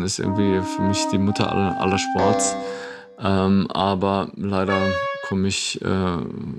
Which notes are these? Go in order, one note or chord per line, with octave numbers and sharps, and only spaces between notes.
C#4 D#4
G5
C4
G2
C#5